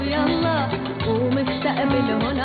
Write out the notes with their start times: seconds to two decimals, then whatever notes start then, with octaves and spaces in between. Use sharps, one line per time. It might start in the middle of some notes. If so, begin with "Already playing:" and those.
0.14 C4
0.45 A#3
0.76 C4
1.06 C4
1.37 C4
1.83 C#4